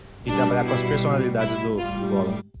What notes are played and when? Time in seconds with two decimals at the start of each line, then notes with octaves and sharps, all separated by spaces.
0.27 B2 G3 D4
0.65 E4
1.40 E4
1.77 A2 G3 F4